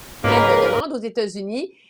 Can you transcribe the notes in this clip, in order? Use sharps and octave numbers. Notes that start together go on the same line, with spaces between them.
C#2 G#2 A#3 A#4 B4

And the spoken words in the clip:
faites votre demande aux États-Unis.